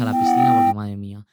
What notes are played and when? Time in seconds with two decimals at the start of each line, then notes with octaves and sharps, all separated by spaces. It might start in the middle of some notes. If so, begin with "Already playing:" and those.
Already playing: B3
0.13 E4 G5
0.26 F#5
0.37 B3 G5